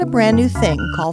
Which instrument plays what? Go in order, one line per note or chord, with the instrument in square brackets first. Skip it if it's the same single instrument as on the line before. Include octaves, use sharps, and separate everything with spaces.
[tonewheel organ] C#3 B3 E4
[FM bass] F#2
[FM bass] D2 [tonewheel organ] C#3 F5 B5
[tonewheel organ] D3 F6 F#6